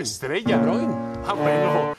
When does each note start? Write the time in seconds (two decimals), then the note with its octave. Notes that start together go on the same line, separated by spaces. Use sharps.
0.46 A#2 C#4
1.37 D3